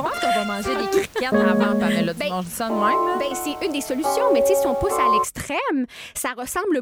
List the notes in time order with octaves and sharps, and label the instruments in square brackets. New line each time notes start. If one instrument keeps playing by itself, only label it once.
[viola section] F5
G4
[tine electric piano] G#3 A#3 C#5
[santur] G3 A3 D#4 F4
A3 A4
F#5
C#4 G4 C#5
F#4 A4 C5 D5